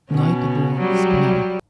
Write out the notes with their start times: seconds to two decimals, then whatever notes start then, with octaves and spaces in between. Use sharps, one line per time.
0.11 B2 C#4
0.79 F#3 G3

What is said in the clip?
No i to było wspaniałe.